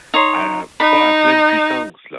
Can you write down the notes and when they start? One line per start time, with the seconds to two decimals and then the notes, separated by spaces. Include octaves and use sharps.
0.14 D#4 C#5 C6
0.80 D#4 B5